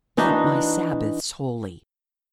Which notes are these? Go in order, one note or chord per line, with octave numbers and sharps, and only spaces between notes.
E3 D4 D#4 F#4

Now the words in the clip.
keep my Sabbaths holy.